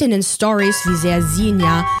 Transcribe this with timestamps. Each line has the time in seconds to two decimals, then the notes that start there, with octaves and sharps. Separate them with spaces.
0.59 C#5 B5
0.87 A2 E6
1.10 G1 G#2
1.39 F#2 F#3
1.60 G4 C#6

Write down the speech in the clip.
in den Stories, wie sehr sie ihn ja